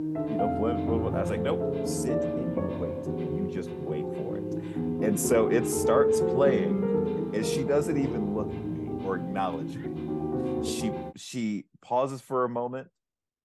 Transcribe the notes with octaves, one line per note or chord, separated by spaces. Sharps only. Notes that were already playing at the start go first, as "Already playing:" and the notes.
Already playing: D#3
D3 E5
F1 F5
D#3
A1
F3
A3
C#3 E5
D#2
E3 D5
C3
F#2 C#5
F#2 C5
E2 F#4
E2
F3
F#4
C#3
G4
F3 F#4
G#2
E3
E2
C#3 F4
D2 F#4
D#3 G4
G#4
F#1 A4
A4
A3 A4
F3 F#4
G3 G#4
G3
A#4
E2 A4
E3
C#2 A#4
C#2 A4
D#2 F#4
D#2 G4
A1 G#4
D#3
E1 G4
C3
C#4
E3
D#2 F#4
F#4
D#2 G4
G4
C3 F#4
D2
F3 G4